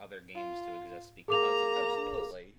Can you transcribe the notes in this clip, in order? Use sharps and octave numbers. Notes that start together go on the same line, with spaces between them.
F4
A#3 G#4 A#5 D6 F7